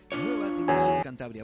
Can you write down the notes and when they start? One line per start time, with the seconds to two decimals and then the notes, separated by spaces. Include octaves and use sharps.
0.12 D4 F4 C#5
0.68 E2 F#3 G#5